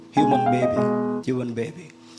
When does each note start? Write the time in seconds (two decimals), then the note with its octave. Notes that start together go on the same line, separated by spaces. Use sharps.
0.17 B2 G#3 G#5
0.31 G5
0.46 F5
0.62 D#5
0.76 B2 G#3 D#5